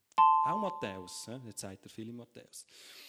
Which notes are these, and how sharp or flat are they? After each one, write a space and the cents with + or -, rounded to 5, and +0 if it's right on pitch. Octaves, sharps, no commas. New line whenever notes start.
A5 +0 C6 -15